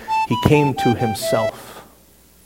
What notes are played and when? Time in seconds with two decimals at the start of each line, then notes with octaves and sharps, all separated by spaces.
0.08 A5
0.31 B5
0.53 A5
0.76 G5
0.99 G5
1.22 E5